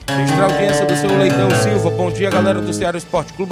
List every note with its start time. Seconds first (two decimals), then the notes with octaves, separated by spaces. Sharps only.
0.08 C#3
0.28 D#3
0.49 D3
0.69 D3
0.89 D3
1.09 C#3
1.30 B2
1.50 A2
2.31 G#2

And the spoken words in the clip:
Extra audiência do seu Leitão Silva. Bom dia, galera do Ceará Esporte Clube.